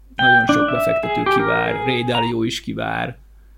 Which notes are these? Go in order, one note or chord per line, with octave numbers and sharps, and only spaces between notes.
G5
D4
E5
G#4
G4
A#4
G#4
A#5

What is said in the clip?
nagyon sok befektető kivár, Ray Dalio is kivár.